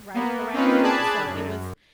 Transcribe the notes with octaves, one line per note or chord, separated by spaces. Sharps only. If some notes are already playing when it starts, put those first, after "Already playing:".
A#3 B3
A#3 C4 C#4 D#4 F4 B4
G#4 D5 A5 B5 F#6 G#6
F#2